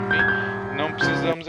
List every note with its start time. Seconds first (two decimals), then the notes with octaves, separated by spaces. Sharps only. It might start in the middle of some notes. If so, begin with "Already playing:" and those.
Already playing: A#1 G#2 G3
0.11 G6
0.19 G#6
0.28 G6
1.01 C#2 C#3 F3 G6